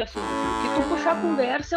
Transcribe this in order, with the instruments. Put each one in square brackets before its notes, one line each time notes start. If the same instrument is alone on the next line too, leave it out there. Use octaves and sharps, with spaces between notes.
[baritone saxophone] G#2
[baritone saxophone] A2 [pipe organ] C#4
[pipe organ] C#4
[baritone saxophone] G#2 [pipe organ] D4
[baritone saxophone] F#2 [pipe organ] G#3